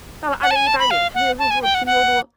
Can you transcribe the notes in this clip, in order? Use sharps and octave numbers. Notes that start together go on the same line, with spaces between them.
F#5
A5
G#5
A5
B5
F5
F#5
A5
G#5
G5
F#5
F#5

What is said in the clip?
到了二零一八年，他们又入驻了拼多多。